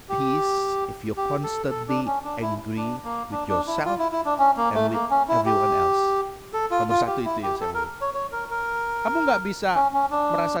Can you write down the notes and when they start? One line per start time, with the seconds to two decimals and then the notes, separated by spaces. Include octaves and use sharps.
0.09 G4
1.17 G4
1.43 A4
1.70 A4
1.88 D4
2.06 C#4
2.24 D4
2.42 E4
2.77 D4
3.04 A#3
3.31 D4
3.49 D4
3.67 E4
3.85 F4
3.99 E4
4.12 E4
4.25 D4
4.39 C#4
4.57 A#3
4.74 A3
4.93 A#3
5.10 C#4
5.28 E4
5.46 G4
6.53 A4
6.71 F4
6.89 F4
7.07 G4
7.25 E4
7.43 G4
7.61 A4
7.74 A#4
8.01 C#5
8.14 C#5
8.32 A#4
8.50 A#4
9.75 C#4
9.93 C#4
10.11 D4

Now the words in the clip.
peace if you're constantly angry with yourself and with everyone else. Nomor satu itu yang saya mau. Kamu nggak bisa merasa